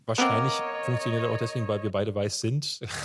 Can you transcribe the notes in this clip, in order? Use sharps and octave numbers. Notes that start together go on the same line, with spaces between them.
B3 C4 A#4 C#5 D#5 F5 F#5 D6